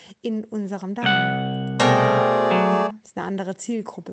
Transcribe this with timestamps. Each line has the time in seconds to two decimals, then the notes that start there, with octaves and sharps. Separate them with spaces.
1.03 C2 F#5
1.80 B2 A3 G#4 A#4 C5 D5 G5
2.51 F#3